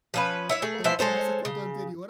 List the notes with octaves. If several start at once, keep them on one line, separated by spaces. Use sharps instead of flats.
F3 C#4 B4
E4 C#5 E5
A3 G#4
E3 F3 C5 E5
G#3 A4 C5 C#5
C#3